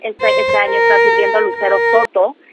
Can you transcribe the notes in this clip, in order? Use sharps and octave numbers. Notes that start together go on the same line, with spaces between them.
C5
A#4
A#4